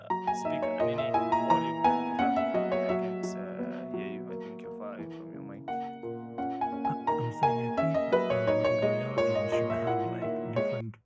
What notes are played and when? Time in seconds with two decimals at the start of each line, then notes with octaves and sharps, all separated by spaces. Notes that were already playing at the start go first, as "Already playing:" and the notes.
0.10 F#3 A#5
0.27 G#5
0.45 D#4 E5
0.62 C#5
0.80 A#2 D#5
0.98 E5
1.14 E4 G#5
1.32 A#5
1.50 E3 A#5
1.84 B3 G#5
2.19 C#4 F#5
2.36 E5
2.54 F#3 D#5
2.72 C#5
2.89 F#3 E5
3.23 F#3
3.59 B3
3.94 F#3
4.29 A#3
4.63 A#3
4.99 E3
5.33 C#3
5.68 A#3 F#5
6.03 A#2
6.38 C#4 F#5
6.61 G#5
6.72 C#4
6.85 G#5
7.07 D#3 A#5
7.43 A#3 G#5
7.77 C#4 E5
7.94 D#5
8.12 F#3 B4
8.30 C#5
8.47 D#4 C#5
8.65 C#5
8.82 G#3 D#5
9.17 A#2 C#5
9.35 D#5
9.52 A#2 D#5
9.70 E5
9.87 E4 F#5
10.22 D#3 E5
10.56 G#3 C#5